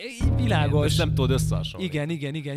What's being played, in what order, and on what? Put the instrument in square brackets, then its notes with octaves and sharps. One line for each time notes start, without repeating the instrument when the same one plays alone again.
[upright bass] A1 D#2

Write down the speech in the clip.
Világos. ezt nem tudod összehasonlítani. Igen, igen, igen.